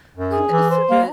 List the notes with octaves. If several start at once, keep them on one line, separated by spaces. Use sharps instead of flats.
F#2
G#4
E3
C5
A#3